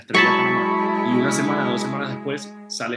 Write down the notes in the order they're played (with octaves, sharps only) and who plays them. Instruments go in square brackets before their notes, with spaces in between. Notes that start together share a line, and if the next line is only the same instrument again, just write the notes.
[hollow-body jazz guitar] F#3 [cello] G#3 [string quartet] E4 [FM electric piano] A5 B5 C#6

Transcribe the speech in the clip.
Estrella de Panamá y una semana, dos semanas después sale